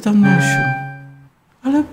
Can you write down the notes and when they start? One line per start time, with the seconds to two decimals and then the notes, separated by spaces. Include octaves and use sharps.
0.24 C#3 G5
0.37 G5